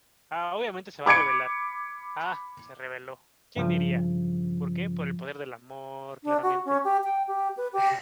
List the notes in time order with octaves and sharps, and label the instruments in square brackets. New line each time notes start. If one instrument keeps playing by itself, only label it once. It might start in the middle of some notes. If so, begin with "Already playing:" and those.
[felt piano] B5 D6 G#6 C#7 D7
[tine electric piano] G2 C#3 F3
[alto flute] D4
F#4
C#4
G4
G5
G4
B4
G4